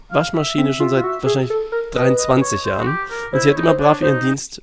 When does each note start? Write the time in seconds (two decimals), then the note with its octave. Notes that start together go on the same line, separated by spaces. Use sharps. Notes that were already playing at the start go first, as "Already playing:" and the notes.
0.11 F5
0.34 E5
0.58 C4
0.80 F4
0.97 F4
1.04 F#4
1.26 G#4
1.50 A4
1.72 A#4
1.96 B4 D#5
2.18 D#5
2.42 C#5
2.65 C5
2.80 F#4
2.87 G4
3.10 A#4
3.33 E4 C5
3.50 C#5
3.56 D#4
3.68 C5
3.80 D4
3.85 C#5
4.02 D#4 C5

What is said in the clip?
Waschmaschine schon seit wahrscheinlich 23 Jahren und sie hat immer brav ihren Dienst